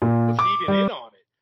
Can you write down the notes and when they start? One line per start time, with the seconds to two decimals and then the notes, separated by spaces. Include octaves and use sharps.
0.02 A#2
0.39 D6
0.68 G3